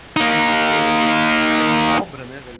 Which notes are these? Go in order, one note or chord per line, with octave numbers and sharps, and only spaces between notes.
A#3 D#4